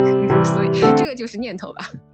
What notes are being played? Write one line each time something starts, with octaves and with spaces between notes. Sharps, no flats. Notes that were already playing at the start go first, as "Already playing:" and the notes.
Already playing: C3 G3 C4
C3 E3 G3
D3 A3 C4 A4